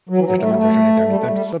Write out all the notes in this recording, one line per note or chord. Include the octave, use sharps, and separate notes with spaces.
F#3
E3
F#3
A3
G3
A3
G3
A3
G3